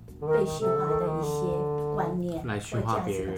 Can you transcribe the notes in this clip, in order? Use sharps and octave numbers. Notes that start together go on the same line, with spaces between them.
D3
D#3 A#4
D#3
C3 A4
D3
D#3
F3
D#3
D3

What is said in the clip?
被驯化的一些观念来驯化别人。